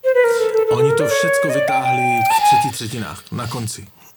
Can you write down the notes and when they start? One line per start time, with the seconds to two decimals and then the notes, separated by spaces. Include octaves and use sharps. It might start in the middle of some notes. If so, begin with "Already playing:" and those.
0.04 C5
0.15 B4
0.24 A#4
0.39 A4
0.53 A4
0.67 A4
0.78 A4
0.89 A#4
1.00 D5
1.11 C#5
1.49 D#5
1.54 D5
1.68 G5
1.83 G5
2.30 A5
2.41 G#5